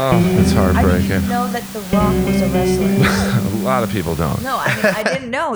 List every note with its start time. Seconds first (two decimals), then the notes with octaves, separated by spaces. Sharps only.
0.12 F3
0.24 F#3
0.38 E2 C3 G3
1.93 G3
2.00 C#2 C3 F#3
2.27 G3
2.54 F#3
2.81 G3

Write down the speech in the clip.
Oh, was. that's heartbreaking. I didn't even know that The Rock was a wrestler. a lot of people don't. No, I mean I didn't know.